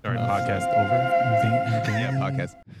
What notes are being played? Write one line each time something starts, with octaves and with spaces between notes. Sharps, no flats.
C4 F5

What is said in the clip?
all right, podcast over. Vein, veiny, Yeah, podcast.